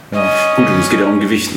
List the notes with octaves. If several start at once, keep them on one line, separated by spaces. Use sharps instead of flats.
C#4 D#5